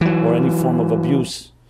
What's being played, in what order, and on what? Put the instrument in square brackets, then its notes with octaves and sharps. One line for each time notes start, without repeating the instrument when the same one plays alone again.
[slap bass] E3 F#3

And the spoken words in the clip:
or any form of abuse.